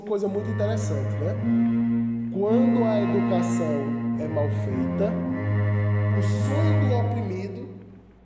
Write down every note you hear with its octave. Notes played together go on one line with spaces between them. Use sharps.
G#2
A#2
A#2
G#2
F2
G#2
G#2